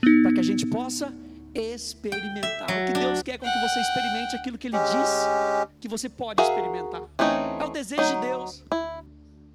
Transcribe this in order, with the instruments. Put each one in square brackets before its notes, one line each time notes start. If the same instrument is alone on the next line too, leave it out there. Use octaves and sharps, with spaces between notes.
[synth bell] B3 D#4
[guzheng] G5
E5
F#3
D4
[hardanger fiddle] F#5 G5
[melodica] G#3 C#4 G4
[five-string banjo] F#4 G#4 A#4 E5 F5
E3 A3 C4 C#4 D#4
F#3 D#4
E4